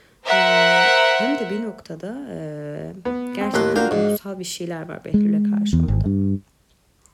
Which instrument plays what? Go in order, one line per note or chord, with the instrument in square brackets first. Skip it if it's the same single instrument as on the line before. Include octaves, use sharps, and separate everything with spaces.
[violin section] A#4 C5 E5 F#5
[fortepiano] B3
C4 C6
[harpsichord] D#2 A#3 C6 [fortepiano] A2 F#6
[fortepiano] D4 F4 F#4 [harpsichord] A#4 F5 G5
[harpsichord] G#2
[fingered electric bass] G#3
E2
G#1
G2